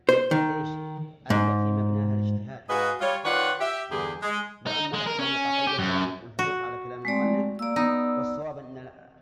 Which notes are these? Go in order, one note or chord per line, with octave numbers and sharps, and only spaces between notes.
C5
D#3
G#2
G#2 F#4 G#4 B4 D#5 F5
G3 F4 C#5
D#3 F4 B4 C#5 D5 F#5
G4 E5
E2 G2 D3 G4 G#4
G#3
D#4
G#3
A#4
C#4
G4
F#2
F#4
G#3 A3 C4 D5
A#3 D5 E6
B3 D#4